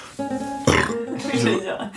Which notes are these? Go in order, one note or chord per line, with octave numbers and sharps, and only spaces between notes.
C#4
C4
C#4
C4
A#3
C4
C#4
A#3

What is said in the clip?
euh, J'allais dire.